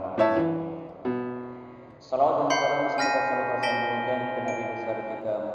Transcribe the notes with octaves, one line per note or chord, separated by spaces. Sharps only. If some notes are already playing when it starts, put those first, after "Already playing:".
A2 E4 C#5 E5 A5
E3
B2
B5 C6 G6 C7 C#7
G#5 F6 A#6 B6 D#7
G#5 A5 A#6 B6 D7 G7
D7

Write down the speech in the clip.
alamin. Salawat dan salam semoga selalu tersanjungkan ke Nabi besar kita